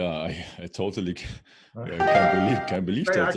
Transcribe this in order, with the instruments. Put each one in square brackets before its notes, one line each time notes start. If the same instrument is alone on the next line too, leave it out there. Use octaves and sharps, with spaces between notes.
[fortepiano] G4
D#5
F5
G4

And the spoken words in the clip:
Yeah, I, I totally I can't believe can't believe that.